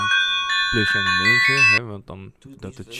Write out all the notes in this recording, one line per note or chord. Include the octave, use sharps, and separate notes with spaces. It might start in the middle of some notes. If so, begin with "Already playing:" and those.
Already playing: C#6 F#6
G6
A6
G6
C#6 G6 A6
B6
C#7
E7